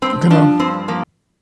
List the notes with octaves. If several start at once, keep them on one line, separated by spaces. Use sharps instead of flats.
G2 C4
F3 D4
G2 C4
F3 A#3